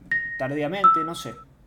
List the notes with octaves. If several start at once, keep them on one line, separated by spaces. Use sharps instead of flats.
A#6
E6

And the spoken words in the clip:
tardíamente, no sé.